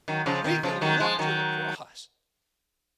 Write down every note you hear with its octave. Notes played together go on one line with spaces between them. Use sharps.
D#3 F#3
C#3 F3
B2 D#3
C#3 F3
D#3 F#3
F3 G#3
D#3 F#3